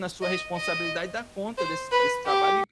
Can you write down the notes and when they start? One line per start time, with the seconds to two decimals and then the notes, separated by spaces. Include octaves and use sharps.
0.22 D#5
0.56 D#5
1.58 C5
1.92 B4
2.26 G4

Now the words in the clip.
na sua responsabilidade dá conta desse, desse trabalho e,